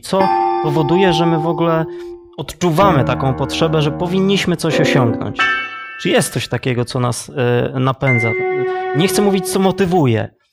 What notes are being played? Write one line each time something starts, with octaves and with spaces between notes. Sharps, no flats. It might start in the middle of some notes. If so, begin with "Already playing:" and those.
F4 G5 A5 D6
D#2 C#5
B3 C#4 F4 G4 B4 C5
E6 G6 A6 C#7 E7 F#7
F#4 C7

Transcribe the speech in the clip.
Co powoduje, że my w ogóle odczuwamy taką potrzebę, że powinniśmy coś osiągnąć? Czy jest coś takiego, co nas napędza? Nie chcę mówić, co motywuje,